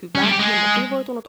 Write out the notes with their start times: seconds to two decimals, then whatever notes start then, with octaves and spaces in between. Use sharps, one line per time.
0.15 C#4
0.23 G3
0.31 G4
0.39 G#3